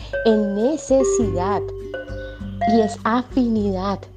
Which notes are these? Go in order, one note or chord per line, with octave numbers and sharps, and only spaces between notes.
C#5
G4
C5
F5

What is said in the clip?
en necesidad. Y es afinidad,